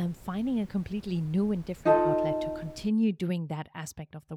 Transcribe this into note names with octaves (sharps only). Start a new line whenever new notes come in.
D#4 F4 A4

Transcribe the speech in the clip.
then finding a completely new and different outlet to continue doing that aspect of the